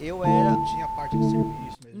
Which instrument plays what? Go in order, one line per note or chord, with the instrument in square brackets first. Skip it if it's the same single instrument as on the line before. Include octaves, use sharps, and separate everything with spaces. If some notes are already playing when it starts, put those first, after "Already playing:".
[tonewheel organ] D3 A3 E4 [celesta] A5
[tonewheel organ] D3 A3 E4